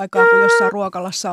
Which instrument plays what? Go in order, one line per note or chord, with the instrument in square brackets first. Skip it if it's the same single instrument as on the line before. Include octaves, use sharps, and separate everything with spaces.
[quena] A#4